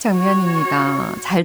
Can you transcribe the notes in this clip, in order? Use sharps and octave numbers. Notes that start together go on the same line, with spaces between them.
F#4 C#5